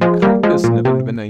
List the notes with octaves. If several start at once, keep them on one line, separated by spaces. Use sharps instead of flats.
F3 G#3
G3 A#3
F3 G#3
A#2
C3